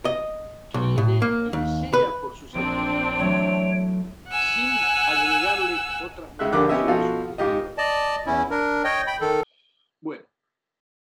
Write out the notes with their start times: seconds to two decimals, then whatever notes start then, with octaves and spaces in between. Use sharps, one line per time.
0.05 D#5
0.74 B1
0.98 A2
1.22 A#3
1.53 D#2
1.93 B4
2.55 A#1 C4 D4 G#4 D7
3.19 E3 F#3 A3 C#5
4.29 F#5 G#5 E6
6.39 C#2 C#3 G#3 E5 F#6
6.52 A#1 D3 A#3 G4 D6 F#6
6.69 B3 C#4 G4 D#5 E5
6.88 B2 F3 F4 F#4 A4
7.38 G#2 F4 G4 D#5
7.78 D5 D#5 A5
8.27 E2 C#4 E4
8.50 D4 A#4
8.84 C#5 D#5 G5
9.07 G5 B5
9.21 D#3 A4